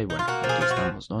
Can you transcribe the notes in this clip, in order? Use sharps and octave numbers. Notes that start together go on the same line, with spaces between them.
D#4
F4
A#3 F#4
F3
G#4
F3 F4
F#4
F3